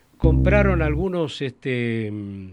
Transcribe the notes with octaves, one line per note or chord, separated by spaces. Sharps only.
C2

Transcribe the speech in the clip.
compraron algunos, este,